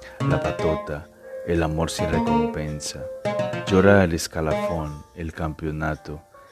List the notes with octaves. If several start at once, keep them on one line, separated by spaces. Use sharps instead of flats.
C#3
D#3
F3
G#3
G#3
A#3
A#3
G#3
F#3
F3
F#3
G#3